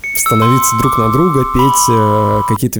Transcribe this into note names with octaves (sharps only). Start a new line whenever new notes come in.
C#7
E6
C6
D6
B5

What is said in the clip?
становиться друг на друга, петь э, какие-то